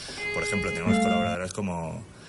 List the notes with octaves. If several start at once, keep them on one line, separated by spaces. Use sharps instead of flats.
G#4
G#2 G3 A3 F5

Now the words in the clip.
Por ejemplo, tenemos colaboradoras como